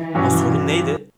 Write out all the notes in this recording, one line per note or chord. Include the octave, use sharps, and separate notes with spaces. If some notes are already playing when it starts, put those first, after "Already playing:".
Already playing: E3
G2 F#3 C#4